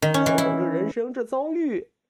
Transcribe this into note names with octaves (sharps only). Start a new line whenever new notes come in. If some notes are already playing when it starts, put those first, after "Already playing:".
D#3
C#4
E3
E4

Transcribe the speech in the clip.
想想这人生，这遭遇。